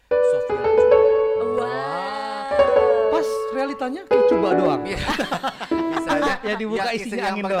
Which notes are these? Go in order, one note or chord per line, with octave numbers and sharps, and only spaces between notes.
B4 D5
G#4
A4
B4
A4 C#5
D5
C#5
B4
A4 C#5
G#4 B4
E4 G#4
D4 F#4
E4
D4